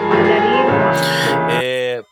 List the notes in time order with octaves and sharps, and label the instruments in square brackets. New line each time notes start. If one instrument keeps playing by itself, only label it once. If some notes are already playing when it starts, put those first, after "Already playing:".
Already playing: [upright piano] G2 F3 G#3 G#4 A#4
G2 F3 G#3 G4
G#4
G#4
C5
C#2 C#3 E3 A#3 C#5
C#2 C#3 E3 A#3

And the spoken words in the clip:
Olha aí. É...